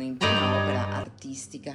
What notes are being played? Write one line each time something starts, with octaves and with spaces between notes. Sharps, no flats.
G2 D#4 D5 D#5 A#5 B5